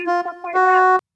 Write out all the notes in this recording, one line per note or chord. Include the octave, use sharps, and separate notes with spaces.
F4
F#4